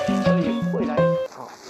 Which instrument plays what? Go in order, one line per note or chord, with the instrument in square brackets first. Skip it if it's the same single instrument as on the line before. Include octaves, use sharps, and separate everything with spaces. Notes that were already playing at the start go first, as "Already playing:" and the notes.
Already playing: [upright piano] C#5 D5 F#5
[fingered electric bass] G3 B3
[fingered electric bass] F3 [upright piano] C#5
[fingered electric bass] A#3 C#4
F3
A#3 C#4
[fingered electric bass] E3 [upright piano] C5